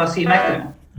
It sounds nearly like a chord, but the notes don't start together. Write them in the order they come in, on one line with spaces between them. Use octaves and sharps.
B3 G3 D4 F#4 E4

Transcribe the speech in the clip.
así más extremos,